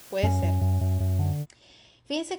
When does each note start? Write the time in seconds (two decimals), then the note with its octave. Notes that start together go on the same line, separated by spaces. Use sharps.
0.23 F#2 C#4
0.43 F#2
0.61 F#2
0.81 F#2
1.00 F#2
1.19 D3